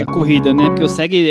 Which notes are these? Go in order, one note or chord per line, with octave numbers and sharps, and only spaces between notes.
C#2 C#6
C#2
B5
F#3 C#6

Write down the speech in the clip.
a corrida, né? Porque o SEG